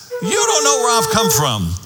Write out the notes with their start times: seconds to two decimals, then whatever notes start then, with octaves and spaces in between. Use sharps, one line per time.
0.11 B4
0.22 A4
0.34 G#4
0.46 A4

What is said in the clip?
you don't know where I've come from.